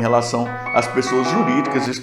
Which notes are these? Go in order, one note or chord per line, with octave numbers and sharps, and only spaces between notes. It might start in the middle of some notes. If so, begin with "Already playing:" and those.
B5
B3
C#6
B4
F#4
E3
B4
C#3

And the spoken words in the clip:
relação às pessoas jurídicas, isso